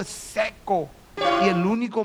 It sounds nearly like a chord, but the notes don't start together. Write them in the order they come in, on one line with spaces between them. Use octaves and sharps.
G4 C#5 E4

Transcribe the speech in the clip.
es seco y el único